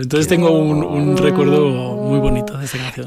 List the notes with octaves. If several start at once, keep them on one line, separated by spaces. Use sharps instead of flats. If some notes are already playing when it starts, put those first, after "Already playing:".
F#3
F2
F#3
G#3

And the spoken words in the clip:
Entonces Qué- tengo un, un recuerdo muy bonito de esta canción.